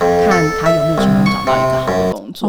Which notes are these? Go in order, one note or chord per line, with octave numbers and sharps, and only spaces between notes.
F2
A4
E5
C2
C#6
C3
F#2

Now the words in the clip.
看他有没有成功找到一个好的工作。